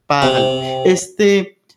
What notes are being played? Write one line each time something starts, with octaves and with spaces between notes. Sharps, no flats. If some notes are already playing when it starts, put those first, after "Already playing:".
C3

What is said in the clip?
págalo. Este,